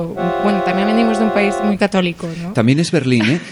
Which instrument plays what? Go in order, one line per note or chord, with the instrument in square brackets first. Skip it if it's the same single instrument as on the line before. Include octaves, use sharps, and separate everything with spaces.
[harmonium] F4 G4 C5 C#5 E5 F#5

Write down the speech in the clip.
O, bueno, también venimos de un país muy católico, ¿no? También es Berlín, ¿eh?